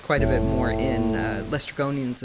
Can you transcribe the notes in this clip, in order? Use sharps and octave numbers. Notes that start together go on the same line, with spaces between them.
F1 A2